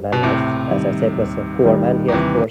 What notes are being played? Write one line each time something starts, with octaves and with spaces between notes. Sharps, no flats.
B2
D#2 A2 C3
D#3 G3 D#4
D#2
D#3 G3 D#4
D#3
D#2 C3 E3